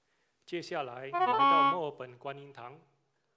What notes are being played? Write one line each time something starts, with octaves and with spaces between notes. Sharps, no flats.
F4
F#4
B3
A4
C#4